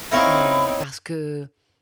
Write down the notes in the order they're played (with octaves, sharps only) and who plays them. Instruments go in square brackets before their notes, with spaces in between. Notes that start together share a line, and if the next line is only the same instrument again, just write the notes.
[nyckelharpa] C4 D#4 [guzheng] E4 A#4 C#5 [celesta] E5 F5 [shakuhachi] B5